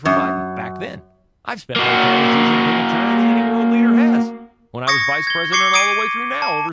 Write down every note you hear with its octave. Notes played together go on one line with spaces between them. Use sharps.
F#2
A#3 F#4
C#6 D#6 G#6 A#6 C#7
G#6 G7
C#6 D6 G#6 C7 C#7 G7
D#6 G#6 C7 D7 D#7
A5